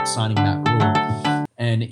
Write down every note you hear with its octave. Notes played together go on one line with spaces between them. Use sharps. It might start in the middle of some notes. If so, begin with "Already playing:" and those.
Already playing: C3 G3 A4
D3 B4
A4
F#3 A3
A4
D3 B4